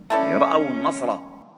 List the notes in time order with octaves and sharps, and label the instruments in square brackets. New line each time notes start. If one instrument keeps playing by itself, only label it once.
[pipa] A3 E4 A4 D5 [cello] C#4